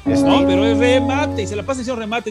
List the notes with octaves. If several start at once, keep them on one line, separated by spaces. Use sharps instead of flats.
F#2 C#4